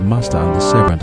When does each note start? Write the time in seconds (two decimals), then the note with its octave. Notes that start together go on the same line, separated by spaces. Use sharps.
0.18 C3 G3 C4
0.49 D4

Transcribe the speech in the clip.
master and the servant